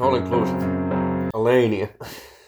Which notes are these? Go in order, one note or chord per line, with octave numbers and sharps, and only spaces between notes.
F#2
C#3 F#3 C4
F#2
C#3 F#3 C4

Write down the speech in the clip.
all inclusive. Alania.